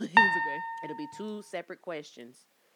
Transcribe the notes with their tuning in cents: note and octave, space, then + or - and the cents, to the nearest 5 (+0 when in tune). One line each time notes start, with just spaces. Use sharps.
A#5 -35